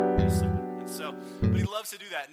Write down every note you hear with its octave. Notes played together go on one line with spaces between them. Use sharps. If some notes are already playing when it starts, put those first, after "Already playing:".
Already playing: F#3 B3 D4 G4
E2 G2
F#2 A2